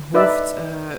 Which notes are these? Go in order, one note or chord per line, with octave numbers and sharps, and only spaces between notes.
D#4 B4 D5 E5